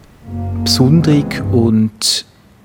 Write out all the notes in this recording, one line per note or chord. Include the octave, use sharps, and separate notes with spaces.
F#1 A#3
C#2 C#3 E3 G#3 B3 C4
C#2 G2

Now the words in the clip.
besonderig und